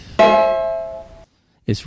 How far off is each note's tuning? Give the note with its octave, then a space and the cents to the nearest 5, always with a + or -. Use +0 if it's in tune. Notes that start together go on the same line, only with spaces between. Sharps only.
C5 +35 E5 +0 G#5 +35